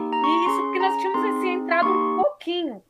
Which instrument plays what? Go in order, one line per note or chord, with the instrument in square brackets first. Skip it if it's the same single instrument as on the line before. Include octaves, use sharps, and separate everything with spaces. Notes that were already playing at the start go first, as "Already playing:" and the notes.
Already playing: [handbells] A#3 D#4 G4
A#5
C#6
C#4 G#4 C6
A#5
C4 D#4 G#4 C6
C6
A#3 D#4 G4 C#6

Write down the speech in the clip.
E isso porque nós tínhamos assim, entrado um pouquinho.